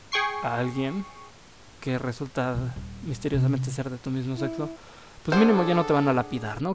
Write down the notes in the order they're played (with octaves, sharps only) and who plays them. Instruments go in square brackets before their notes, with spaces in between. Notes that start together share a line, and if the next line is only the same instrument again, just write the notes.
[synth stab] G#4 G5 C#6 C7
[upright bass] B2 E3
D#1
C3 C#4
[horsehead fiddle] E4
[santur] D4 G#4 F#5 [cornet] A4 [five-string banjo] C5